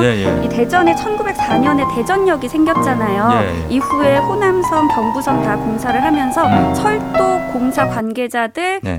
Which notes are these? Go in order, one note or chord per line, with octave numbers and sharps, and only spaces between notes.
C3 F3 A#3 D4
G5
G#5
G#5
G#2 E3 G3 G5
C6
C6
C#6
A#2 F3 A#3 D#4 C6
C#6
C6
B2 G#3 C#4 B5
A#5
B5
A#5
A5
A#5
C2 C3 D#3 G#5
G5
G#5
G5
F#5
F2 C3 D#3 F#3 F5
E5
B2 F#3 D#5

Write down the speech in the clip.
예, 예. 이 대전에 1904년에 대전역이 생겼잖아요. 예, 예. 이후에 호남선, 경부선 다 공사를 하면서 음. 철도 공사 관계자들, 네.